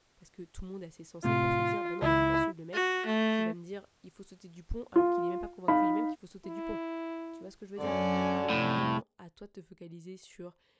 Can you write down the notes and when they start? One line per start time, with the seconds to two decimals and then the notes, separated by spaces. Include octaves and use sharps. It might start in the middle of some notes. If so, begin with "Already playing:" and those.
1.24 A2 C3 F4
2.02 C#2 E4
2.73 F#4
3.06 A3
4.96 F4
5.68 D#4 F5 B5
6.46 E4
7.79 F#2 D3 C#4 D5
8.50 F2 A2 C3